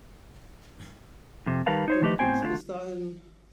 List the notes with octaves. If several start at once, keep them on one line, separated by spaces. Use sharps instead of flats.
F2 C3
D#3 G3 A#4 B4 F5 A5
D#4 C5 C#5
D#3 F3 A3 G4 B4 D#5
A2 B3 C4 C5 G5 G#5
D3 A3 E4 F4